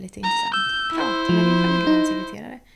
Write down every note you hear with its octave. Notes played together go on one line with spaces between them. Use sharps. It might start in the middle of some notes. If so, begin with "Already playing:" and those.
A#5
E6 G6
E4 C5
F3
D#4